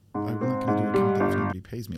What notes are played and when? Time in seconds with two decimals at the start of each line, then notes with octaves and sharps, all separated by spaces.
0.14 G#2
0.41 C4
0.68 G#2
0.94 G3
1.20 G1